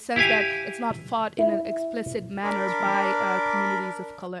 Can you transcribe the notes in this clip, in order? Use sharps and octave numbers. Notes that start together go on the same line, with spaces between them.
E4 G4 F5 G#5
E4
D4 A#4 B5 D6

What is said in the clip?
sense that it's not fought in an explicit manner by uh, communities of color